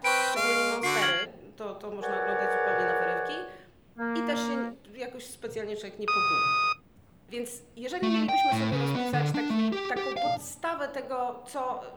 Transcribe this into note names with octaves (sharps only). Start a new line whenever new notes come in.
C4 B4 G5 C#6 D7
G#3 F5
D3 F#4 C7
F6 G#6 F#7
G#4 A#4 B4 C#5 D5 F#5
A#3
D#6
A3
G5
A2
C#3
B3
D3
D4
A3
G4
G4
F5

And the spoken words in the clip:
szczególnie Monstery, to, to można oglądać zupełnie na wyrywki, i też się jakoś specjalnie człowiek nie pogubi. Więc jeżeli mielibyśmy sobie rozpisać taki, taką podstawę tego, co